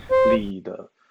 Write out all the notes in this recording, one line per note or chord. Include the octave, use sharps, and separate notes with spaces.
C5